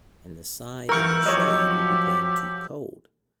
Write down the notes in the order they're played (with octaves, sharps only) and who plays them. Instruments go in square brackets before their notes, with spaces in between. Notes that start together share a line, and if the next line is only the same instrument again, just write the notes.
[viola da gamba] E3 [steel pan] A#4 C#6 [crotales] E6 G6
[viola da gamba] F3 F#3 [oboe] G4 [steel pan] C#5 D#5